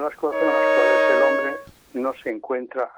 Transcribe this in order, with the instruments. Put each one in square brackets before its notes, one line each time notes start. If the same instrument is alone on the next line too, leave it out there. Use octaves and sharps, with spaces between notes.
[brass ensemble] D#4 A#4 C#5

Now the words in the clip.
las cosas en las cuales el hombre no se encuentra